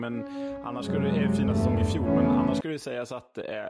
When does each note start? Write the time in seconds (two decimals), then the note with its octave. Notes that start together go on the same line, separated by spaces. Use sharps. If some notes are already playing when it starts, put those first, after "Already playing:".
0.11 C#4
0.81 F#2 C3 F#3 G#3
1.42 F1 E2 G2 A3
2.01 F#1 D#3 E3 A3 B3 C#4